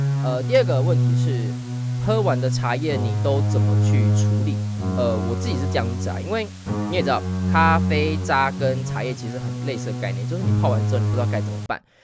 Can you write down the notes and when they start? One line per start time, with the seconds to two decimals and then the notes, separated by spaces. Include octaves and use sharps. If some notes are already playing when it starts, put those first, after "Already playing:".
Already playing: C#3
0.39 B2
1.64 B2
2.89 G#2
4.78 F#2
6.65 G#2
6.96 F#2
8.53 B2
8.84 C#3
9.16 B2
10.40 G#2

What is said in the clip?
呃，第二个问题是，喝完的茶叶你都怎么去处理？呃，我自己是这样子啊，因为你也知道，咖啡渣跟茶叶其实很类似的概念，就是你泡完之后你不知道该怎么办。